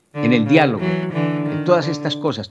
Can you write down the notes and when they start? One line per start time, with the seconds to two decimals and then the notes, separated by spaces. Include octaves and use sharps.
0.14 D3
0.46 C#3
0.79 E3 F#3
1.13 D3 E3
1.46 D#3
1.79 D3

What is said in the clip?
en el diálogo, de todas estas cosas,